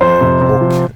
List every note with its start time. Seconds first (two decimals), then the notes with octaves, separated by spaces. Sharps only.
0.01 F2 C5
0.21 C3
0.41 C3
0.61 F3